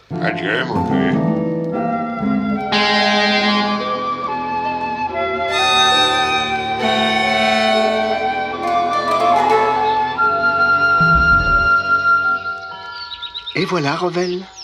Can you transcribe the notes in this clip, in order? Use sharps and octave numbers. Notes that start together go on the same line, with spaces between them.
D3 E3 F3 F4 F#4
F2 A2 C4 B4 A5
D3 G3 C4 G4 E5 G5
E3 A3 D#4 E4 D5 D#5
A#3 G4 C5 D#5 G5
D2 C#3 G#3 C4
G#3
A5 D#6
A3 F#5
F4 F#5
D5
E4 D#5
F4 A4 C#5
G#4 B4 A5 A#5
A4 A#4 C#5 E5
E3
B1
F1
D1